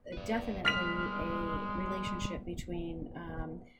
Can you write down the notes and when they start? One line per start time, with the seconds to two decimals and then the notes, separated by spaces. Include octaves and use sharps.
0.12 B4 D5
0.65 G3 G#3 F6 B6 F7